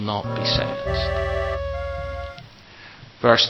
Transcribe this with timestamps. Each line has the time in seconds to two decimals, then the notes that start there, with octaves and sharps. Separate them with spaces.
0.24 A#2 D#3 G3 C4 C#5
0.86 B1 E2 G4 D5 E5
1.73 F5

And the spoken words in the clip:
not be silenced. Verse